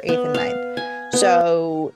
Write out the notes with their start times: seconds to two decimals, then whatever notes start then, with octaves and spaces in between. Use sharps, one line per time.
0.09 B3
0.34 F5
0.77 G#5
1.13 B3